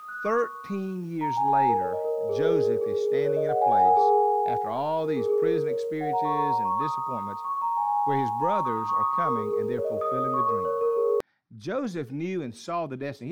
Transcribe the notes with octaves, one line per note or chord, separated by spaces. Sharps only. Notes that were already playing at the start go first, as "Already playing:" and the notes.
Already playing: D#6
F#6
C#6
A#5
G#5
A#5
A#4
C#5
D#5
A#4
G#4
A#4
G#4
A#4
G#4
G#4
A#4
C#5
D#5
F#5
G#5
F#5
A#4
G#4
A#4
G#4
G#4
A#4
A#4
C#5
F#5
A#5
C#6
A#5
A#5
C#6
D#6
C#6
A#5
G#5
A#5
C#6
D#6
D#6
C#6
D#6
C#6
A#4
G#4
A#4
C#5
D#5
D#6
D#6
C#6
A#4
C#5
A#4
G#4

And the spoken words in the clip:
13 years later, Joseph is standing in a place after all these prison experiences and disappointments where his brothers are coming and they're fulfilling the dream. Joseph knew and saw the destiny.